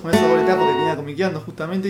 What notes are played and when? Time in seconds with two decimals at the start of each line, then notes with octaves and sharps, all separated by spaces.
0.13 A3 F#4
0.59 A#5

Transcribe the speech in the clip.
con esa doble etapa que tenía Comiqueando justamente.